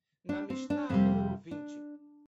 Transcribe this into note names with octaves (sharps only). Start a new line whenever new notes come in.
D4
C4
D4
F2 C3 G3 C4
D4